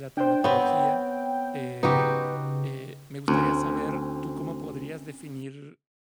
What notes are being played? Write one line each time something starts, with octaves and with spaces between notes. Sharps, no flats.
D4 C5 G5
B3 C4 C#5
C#3 D#4 F#4 G4 B4
D2 C4 C#4